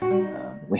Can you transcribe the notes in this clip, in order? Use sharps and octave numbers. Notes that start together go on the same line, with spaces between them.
F#4
G3
D#4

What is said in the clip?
Um, we